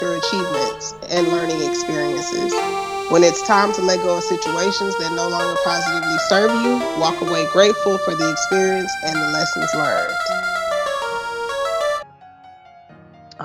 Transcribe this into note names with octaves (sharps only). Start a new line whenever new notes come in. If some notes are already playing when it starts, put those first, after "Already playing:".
Already playing: C#5
A#4
C#5
A4
F4
A4
G4
A4
A#4
C#5
C#5
G5
F5
F5
E5
D5
A#4
G4
E4
F4
D5
F5
F5
G5
F5
E5
F5
E5
F5
F5
E5
F5
F5
E5
D5
C#5
A#4
C#5
E5
D5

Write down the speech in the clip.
your achievements and learning experiences. When it's time to let go of situations that no longer positively serve you, walk away grateful for the experience and the lessons learned. I